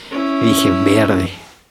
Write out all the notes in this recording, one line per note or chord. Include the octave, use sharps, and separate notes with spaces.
C#4 E4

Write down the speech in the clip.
Y dije, verde.